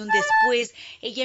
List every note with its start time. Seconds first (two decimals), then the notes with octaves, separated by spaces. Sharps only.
0.10 A5
0.20 D5
0.29 A5